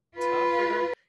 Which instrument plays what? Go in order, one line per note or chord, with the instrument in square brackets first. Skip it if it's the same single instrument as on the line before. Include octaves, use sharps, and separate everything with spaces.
[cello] F4 B4